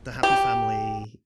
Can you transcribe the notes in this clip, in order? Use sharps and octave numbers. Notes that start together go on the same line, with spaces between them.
G4